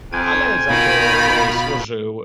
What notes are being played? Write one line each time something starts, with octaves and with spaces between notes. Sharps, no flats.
F2 G5 G#5 G#6
B2 D#3 F4 B5